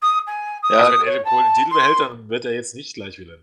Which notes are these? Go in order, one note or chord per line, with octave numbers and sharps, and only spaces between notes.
D#6
G#5
D#6
C#5
A5
C6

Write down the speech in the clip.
Ja. Also wenn Adam Cole den Titel behält, dann wird er jetzt nicht gleich wieder einen